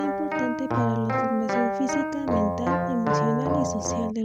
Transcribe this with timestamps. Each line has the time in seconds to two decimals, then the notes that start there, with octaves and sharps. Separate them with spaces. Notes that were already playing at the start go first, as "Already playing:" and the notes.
Already playing: G3
0.32 D#4
0.71 A#2
1.10 C4
1.49 G3
1.89 D#4
2.28 F2
2.67 F3
3.07 D3
3.46 F2
3.85 F2